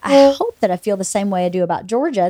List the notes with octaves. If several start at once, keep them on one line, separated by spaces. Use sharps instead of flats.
C#4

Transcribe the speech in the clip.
I hope that I feel the same way I do about Georgia.